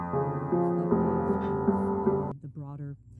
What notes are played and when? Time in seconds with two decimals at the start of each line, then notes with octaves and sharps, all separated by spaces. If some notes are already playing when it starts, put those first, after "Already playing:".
Already playing: F2
0.13 C#3
0.52 F3
0.91 F1
1.29 G2
1.68 G2
2.06 G3